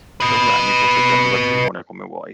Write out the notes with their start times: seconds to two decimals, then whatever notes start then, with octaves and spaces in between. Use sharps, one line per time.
0.20 B4 D#5